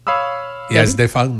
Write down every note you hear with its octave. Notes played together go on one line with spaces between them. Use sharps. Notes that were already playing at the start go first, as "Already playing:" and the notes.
C#5 F5 B5 D#6 E6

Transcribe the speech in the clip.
et à se défendre.